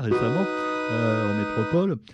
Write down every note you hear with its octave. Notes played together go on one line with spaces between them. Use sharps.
D#4 F#4 B4 D#6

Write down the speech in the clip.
récemment en métropole.